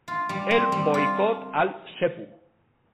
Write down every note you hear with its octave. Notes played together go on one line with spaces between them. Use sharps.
F4
G3
C4
G3
F4